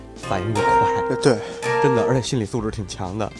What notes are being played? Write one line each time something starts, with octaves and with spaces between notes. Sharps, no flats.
F3
C4 A#4 A#5
A#3 A#4 A5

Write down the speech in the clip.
反应越快，对对真的，而且心理素质挺强的。